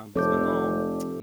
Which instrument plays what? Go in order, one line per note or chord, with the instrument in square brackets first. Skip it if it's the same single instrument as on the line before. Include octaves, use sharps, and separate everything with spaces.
[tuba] F1 [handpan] F3 C4 A4 [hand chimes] C#5 D6 G6